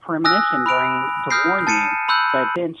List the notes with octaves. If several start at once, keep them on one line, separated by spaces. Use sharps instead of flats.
G#5 D#6 E6 F#6 A#6
B5 F#6 D7 F7
D#6 F6 G6 A#6 C7 D7
A5 A6 C#7 D#7 E7
B5 C6 E6 F#6 G6 F#7